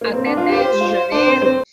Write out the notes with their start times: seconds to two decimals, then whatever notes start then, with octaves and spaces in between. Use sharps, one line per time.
0.01 A#3
0.14 C4
0.26 D4
0.37 F4
0.49 G4 C5
0.81 F4
1.11 D4 C5
1.26 C4
1.42 C4